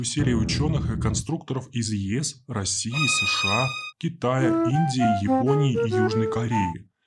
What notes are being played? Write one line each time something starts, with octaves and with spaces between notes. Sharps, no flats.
D#1 B1 E2
D#6
E4
G5
F5
C4
G#4
A#4
F#4
A4
A5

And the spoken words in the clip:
усилия ученых и конструкторов из ЕС, России, США, Китая, Индии, Японии и Южной Кореи.